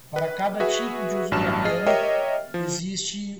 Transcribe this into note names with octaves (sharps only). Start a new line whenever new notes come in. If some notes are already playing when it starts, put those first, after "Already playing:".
B4
F#4 G#4 B4 E5
A1 G2 F#3 A5 F6 E7
G#4 D#5 F6 A6 C7
G4 A#4 C#5 D#5 E5 G5
F3